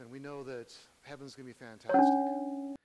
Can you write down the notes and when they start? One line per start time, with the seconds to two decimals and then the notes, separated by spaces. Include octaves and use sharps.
1.89 C#5
1.94 C#4
1.99 D4